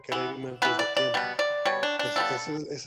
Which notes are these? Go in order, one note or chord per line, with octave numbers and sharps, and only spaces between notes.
E3 B3
E3 B3 B4
D5
D5
B2 G3 B3
D5
B2 G3 C#5
D4
D4
C#3 G3 B3 A4